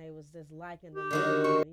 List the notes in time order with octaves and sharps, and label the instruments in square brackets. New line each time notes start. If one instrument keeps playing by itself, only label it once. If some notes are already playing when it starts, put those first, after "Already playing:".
[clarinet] G4
[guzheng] D3 D#3 F#4
[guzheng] C4 [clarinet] C#6